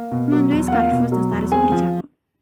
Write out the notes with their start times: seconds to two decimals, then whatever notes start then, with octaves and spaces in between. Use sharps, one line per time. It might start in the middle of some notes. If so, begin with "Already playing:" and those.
Already playing: A#3
0.11 B2
0.32 F#3
0.51 E2
0.68 F#5
0.71 A#3 F4 F5
0.91 B2
1.12 F#3
1.32 E2
1.52 C4 G#4 G#5
1.72 F3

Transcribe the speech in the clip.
mă îndoiesc că ar fi fost în stare să o priceapă.